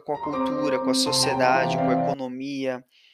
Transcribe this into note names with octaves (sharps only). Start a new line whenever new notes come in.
A#5
C6
C4 A#5 D6
C4
C4
C3 A5 C6
G5 A#5
C4
F5 A5
E3
E5 G5
C4 D5 F5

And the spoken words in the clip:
com a cultura, com a sociedade, com a economia,